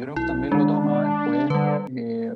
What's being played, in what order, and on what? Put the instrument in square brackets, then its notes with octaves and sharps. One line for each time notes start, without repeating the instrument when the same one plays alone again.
[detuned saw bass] B1 [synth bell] E4
[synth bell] D#3 G#3 [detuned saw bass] D4
[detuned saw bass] D3 [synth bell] G3 B4